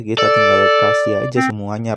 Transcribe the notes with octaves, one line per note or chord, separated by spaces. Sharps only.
A4 D5
C4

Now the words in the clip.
kita tinggal kasih aja semuanya